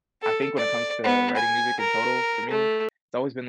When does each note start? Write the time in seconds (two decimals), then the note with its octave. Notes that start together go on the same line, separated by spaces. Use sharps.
0.22 A4
0.57 D5
1.04 B3
1.36 G#5
1.80 A#4
2.50 A3